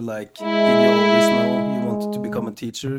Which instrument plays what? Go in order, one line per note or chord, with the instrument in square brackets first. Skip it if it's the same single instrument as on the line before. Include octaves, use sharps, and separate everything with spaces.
[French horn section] G#3 [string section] E4